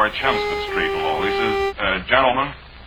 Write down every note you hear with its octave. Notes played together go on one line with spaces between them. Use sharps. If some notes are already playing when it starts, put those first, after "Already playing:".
G#4
G4
G4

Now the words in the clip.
Chelmsford Street in Lowell. He says, uh, Gentlemen,